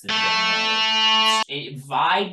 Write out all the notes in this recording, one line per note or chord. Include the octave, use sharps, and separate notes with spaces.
A3